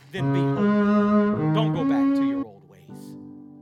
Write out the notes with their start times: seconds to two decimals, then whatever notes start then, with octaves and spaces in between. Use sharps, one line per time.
0.18 C#3
0.59 G#3
1.37 D#3
1.78 C#4